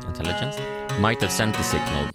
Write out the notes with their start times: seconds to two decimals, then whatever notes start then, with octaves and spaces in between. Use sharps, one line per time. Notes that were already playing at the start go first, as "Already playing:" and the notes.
Already playing: B2
0.25 G#3
0.57 C#3
0.89 C#3
1.21 F#3
1.54 A#2 B3
1.71 C#4
1.86 F#3 C#4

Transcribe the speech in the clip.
intelligence, might have sent the signal